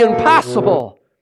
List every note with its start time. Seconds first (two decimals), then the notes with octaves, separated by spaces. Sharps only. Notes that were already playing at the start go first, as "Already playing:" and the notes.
Already playing: A#3
0.10 B2 A4
0.26 B2
0.42 B2
0.58 C#3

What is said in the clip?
impossible.